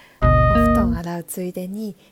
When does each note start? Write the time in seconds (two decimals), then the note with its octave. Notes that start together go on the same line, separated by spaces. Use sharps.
0.22 G#1 D2 B2 D#5
0.55 A#3